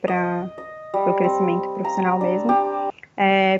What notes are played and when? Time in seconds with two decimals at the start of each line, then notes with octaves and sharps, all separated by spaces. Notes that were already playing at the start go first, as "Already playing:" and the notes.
0.08 D#5
0.58 D#5
0.94 G3
1.24 C4
1.85 A#5
2.21 D4
2.49 G4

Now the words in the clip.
para o crescimento profissional mesmo. É,